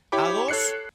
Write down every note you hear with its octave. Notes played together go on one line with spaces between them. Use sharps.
E4 G4 C#5 G5 B5 D6
A4 C#5 F#6 C7 C#7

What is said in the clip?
a dos.